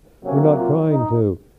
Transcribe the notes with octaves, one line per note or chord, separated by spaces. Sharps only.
C3 F#3 A#3 C#4
F4
D#4